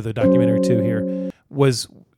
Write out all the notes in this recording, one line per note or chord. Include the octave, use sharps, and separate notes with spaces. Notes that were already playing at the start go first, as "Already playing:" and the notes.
F#3 C#4 C5